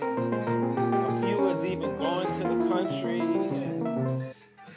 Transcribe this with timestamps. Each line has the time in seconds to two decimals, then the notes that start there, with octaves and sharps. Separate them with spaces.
0.02 C4 A#4
0.17 A#2 C5
0.32 G#3 C5
0.47 A#2 A#4
0.62 C4 G#4
0.77 A#2 G4
0.93 G#3 G4
1.08 A#2 G#4
1.23 G3 A#4
1.39 C#4
1.53 E3
1.69 E2
1.83 G3 C5
1.99 C#4
2.04 C5
2.14 E3
2.25 E2 G#4
2.45 A#3 F4
2.60 E4
2.74 G3
2.85 E5
2.90 C#3
3.05 A#3
3.20 E4
3.35 G3
3.51 C#3
3.65 E3
3.81 A#3 E5
3.97 C3
4.06 C5